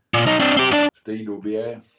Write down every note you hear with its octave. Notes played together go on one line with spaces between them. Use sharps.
A#2
B1 D#4
C4 D4
C4 G4
F#2 D4